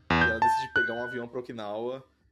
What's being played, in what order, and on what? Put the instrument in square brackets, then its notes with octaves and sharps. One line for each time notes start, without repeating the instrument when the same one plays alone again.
[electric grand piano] E2
G6
A5
F#6